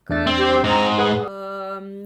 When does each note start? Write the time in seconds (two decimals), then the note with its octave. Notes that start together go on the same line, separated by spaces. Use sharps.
0.09 E2 D4 A6
0.27 C4
0.39 G4 C5
0.64 G#2 C4 A#5
0.98 G#4 B4 F#5 D#6